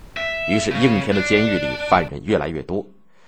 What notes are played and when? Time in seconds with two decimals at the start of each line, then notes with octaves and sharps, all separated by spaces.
0.17 E5
0.71 C#3
1.12 D4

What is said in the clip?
于是，应天的监狱里犯人越来越多，